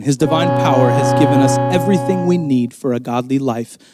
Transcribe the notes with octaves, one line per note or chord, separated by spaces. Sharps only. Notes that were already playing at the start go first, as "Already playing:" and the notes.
B2 C#4